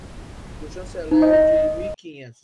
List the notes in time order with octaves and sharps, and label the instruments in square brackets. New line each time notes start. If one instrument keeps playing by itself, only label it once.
[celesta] D#4
D#5
D#5